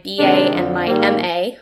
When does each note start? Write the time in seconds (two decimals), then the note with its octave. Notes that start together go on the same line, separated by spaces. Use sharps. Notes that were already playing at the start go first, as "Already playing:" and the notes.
0.19 C3 D#3 G#3 C4 D4
0.53 F2 D3 F3
0.86 G#2 D#3 G3 A#3